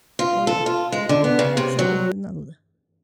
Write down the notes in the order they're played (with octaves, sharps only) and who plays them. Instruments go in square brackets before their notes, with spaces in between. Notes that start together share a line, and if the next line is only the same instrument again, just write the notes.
[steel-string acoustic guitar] F4
A4
F4
G#3
D3
B3
C#3
C3
F#3